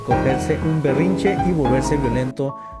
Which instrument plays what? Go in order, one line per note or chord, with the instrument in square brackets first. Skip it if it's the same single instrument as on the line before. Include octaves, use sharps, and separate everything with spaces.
[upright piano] F2 C3 D#3 G3 G5
F#5
F#2 C#3 E3 G3
F#5
G5
C#2 C3 D#3 G#3 G#5
A#5
A#5